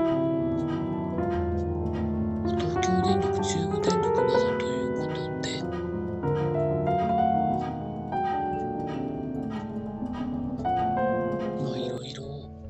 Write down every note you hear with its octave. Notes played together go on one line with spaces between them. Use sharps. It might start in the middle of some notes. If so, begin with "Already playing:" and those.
Already playing: F#3 E4
C3
C3
E2
D#3
F#2
F#2
F#2
G#2 F4
G#2
G#2
D#3
A3
A2
A3
A2
F#3 F4
A2
F#3 F#4
F#3
F#4
G2 G4
G3
G2 G4
G3
F#3 G#4
F#3 A4
F#3 A#4
B2 B4
A3 B4
F#3
C3
F#3
D#3
F#3
C3
F#3
F3
F3
G#2
G#2
D3 A#4
F3
F3 E5
F#2
F#3 F5
A3
F5
A3 F#5
D#3
B2
B2
G#3
G#3
F#3 G5
F#3
F#3
A#2
D#3
C3
C3
C3
A2
G#3
G#3
G#3
E2
E2
E2
E2
F3 F#5
A3
A#2 C5
F3
G#3
G#3
B2
B2